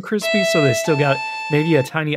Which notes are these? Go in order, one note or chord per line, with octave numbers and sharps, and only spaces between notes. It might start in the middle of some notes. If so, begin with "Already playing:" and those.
E5
A5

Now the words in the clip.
crispy, so they still got maybe a tiny